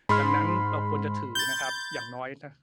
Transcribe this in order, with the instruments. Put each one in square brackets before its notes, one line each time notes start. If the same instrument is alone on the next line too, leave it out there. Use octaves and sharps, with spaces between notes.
[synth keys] G#2 [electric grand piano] B5 C6 F6
[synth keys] G6 A6